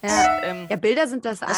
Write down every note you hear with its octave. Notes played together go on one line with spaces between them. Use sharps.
D#4
F#5
E5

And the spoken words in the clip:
Ja, ähm, ja Bilder sind das, das eine.